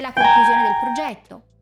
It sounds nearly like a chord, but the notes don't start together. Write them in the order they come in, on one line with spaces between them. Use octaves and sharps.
G5 G#5 A#5